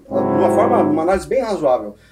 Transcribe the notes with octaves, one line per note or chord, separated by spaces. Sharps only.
G#2 C3 F#3 C4 E4